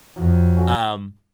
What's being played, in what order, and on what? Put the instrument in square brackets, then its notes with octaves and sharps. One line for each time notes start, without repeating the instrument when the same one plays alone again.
[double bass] F2 [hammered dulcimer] F#3
[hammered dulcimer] A3 C#4 F#4